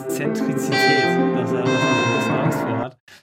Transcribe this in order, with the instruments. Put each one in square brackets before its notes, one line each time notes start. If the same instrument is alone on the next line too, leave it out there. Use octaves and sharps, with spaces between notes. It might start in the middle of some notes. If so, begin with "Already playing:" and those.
Already playing: [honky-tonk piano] C3
E3
A3
C4
C3
[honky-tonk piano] C3 [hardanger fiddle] G4
[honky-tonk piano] C3
F3
C4
C3
C3
[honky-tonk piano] C2 [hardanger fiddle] C5
[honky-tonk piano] C2
A#2
A3
C2
C2
A2